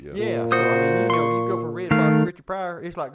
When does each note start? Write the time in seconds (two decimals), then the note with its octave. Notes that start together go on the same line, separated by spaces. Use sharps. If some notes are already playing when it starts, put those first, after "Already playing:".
0.19 A#2
0.52 F#4 C5 D#6
1.10 C6 C#6
1.91 D#3 A3 F5